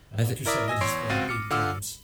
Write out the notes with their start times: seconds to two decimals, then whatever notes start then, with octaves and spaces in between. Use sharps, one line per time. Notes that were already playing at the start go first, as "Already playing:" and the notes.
0.46 E4 A#4 D5 E5 D#6
0.68 D#5 G#5 E6 A#6
0.81 E2 C#5 C6 C7 D7
1.09 C#2 C4 F#4 F5 A6 D#7
1.29 D6 F6 C#7
1.50 D3 F4 F#5 D6 E6 F6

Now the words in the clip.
And like thi- you said, it is for the big games.